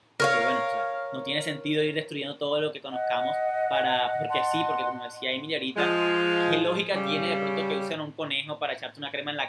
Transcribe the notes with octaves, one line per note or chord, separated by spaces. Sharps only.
A#4 C#5 F5
D#5 F#5
D#5 F#5 A5 C6
F3 G#3
C#3 G3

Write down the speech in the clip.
porque bueno, o sea, no tiene sentido ir destruyendo todo lo que conozcamos para, porque sí, porque como decía Emilia ahorita, ¿qué lógica tiene de pronto que usen un conejo para echarte una crema en la